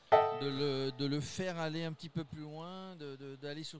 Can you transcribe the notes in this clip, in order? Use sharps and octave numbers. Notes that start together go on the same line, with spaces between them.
A4 D#5 E5 F#5 G5 A5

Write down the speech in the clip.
de, le, de le faire aller un petit peu plus loin, de- de- d'aller sur